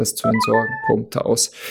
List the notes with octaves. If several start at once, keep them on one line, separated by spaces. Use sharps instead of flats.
E5
B5
D#6
A5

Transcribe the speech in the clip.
das zu entsorgen. Punkt aus.